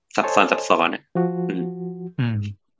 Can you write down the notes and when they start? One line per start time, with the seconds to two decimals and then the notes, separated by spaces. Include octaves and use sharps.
0.23 A4 C5 C#5 D#5 G#5 A5
1.15 F3 F#4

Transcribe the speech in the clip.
ซับซ้อนซับซ้อนอะอืมอืม